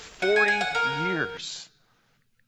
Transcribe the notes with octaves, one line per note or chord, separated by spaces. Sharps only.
F#5
G#5
G#5
F#5
A#4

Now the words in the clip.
40 years.